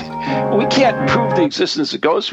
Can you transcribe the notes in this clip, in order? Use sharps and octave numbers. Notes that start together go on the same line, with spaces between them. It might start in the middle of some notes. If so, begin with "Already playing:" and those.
Already playing: D#2
A#4
C#3 G#3 C4 G#4
F#4
D#2 G#4
C5
C#3 G#3 C4
A#4
C3 G#4